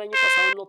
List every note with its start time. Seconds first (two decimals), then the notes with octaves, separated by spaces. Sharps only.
0.14 C5